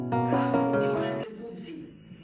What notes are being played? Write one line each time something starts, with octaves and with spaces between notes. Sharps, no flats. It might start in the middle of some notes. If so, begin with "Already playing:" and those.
Already playing: B2 C#4 E4
B2 A#3
B3 C#4
A#3 C#4
C#3 G#3
E4